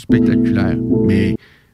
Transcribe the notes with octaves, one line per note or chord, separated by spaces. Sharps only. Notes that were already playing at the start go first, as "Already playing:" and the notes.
B1 B2 A3 E4 A4
B1 B2 A3 E4 A4